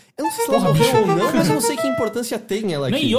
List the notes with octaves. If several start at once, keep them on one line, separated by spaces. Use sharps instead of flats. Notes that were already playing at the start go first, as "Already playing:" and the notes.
A5
A#4
C#5
C#5
A#4
A4
G4
F4
E4
A4
A#4
E5